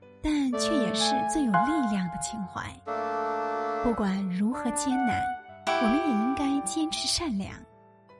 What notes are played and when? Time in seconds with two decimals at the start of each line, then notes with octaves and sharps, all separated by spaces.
0.53 A3 D5
1.00 G#5
1.54 F5 G#5 C6 F#6
2.87 A3 A#3 D4 A4
4.53 D4
4.91 F#5
5.67 E4 G4 F#5 C#6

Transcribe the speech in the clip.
但却也是最有力量的情怀。不管如何艰难，我们也应该坚持善良；